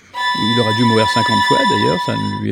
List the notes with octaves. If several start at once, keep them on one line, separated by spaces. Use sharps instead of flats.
B5 A6